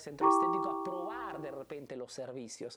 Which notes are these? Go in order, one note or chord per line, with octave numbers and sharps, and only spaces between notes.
E4 G4 G5 A#5 C#6 D6